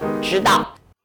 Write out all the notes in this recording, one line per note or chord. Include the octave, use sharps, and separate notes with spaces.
D#3 G#3 B3 D#4 G4
D#3 G#3 B3